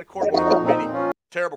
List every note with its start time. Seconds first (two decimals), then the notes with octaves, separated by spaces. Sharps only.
0.13 F2
0.35 F3 D#4 F#4
0.57 A#2
0.64 C4 D#4
0.79 F3
0.92 C#4 F4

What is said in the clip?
a quarter one of our many terrible